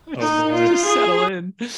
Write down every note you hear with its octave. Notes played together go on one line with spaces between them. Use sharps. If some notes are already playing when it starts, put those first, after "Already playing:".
D#4
F4
G#4